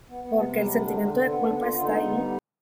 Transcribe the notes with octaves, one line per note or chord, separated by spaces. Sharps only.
B3
B3
C3
G3
C3
D3 D4
D3
D3 C4
B3
D3 D4
D3 F4
D3 F4
B3 D#4
B3
G3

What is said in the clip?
porque el sentimiento de culpa está ahí